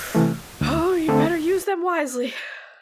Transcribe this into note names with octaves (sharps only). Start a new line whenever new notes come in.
C3 E3 A3
D2
D3 A3 C4 A4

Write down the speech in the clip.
oh, you better use them wisely.